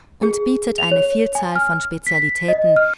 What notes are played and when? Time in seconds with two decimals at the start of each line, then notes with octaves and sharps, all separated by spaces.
0.23 G#4
0.78 F7
0.91 C#5
1.35 G#5
1.56 F6
2.07 B6
2.48 D#5
2.76 F6